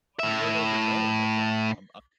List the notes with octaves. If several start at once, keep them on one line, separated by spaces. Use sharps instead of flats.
A2 E5